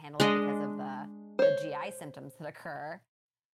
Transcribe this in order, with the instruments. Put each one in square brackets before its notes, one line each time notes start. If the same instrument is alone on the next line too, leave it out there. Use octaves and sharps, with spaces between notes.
[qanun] G#3 D4 D#5
[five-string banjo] C5 C#5